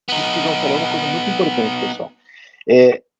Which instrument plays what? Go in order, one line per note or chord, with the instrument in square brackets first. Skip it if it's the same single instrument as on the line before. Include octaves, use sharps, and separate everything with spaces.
[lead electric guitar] B3 D#4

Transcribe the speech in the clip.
Isso que o João falou é uma coisa muito importante, pessoal. É,